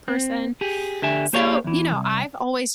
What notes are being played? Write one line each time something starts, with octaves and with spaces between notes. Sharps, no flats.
C4
G4 G#4
D3 G4 E5 G#5
A#3 G4 G#4 C#5 D5 F5
E2 E3
C2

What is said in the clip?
person. So, you know, I've always